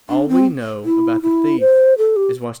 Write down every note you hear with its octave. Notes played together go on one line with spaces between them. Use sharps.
D4
C4
E4
E4
C5
A4
G4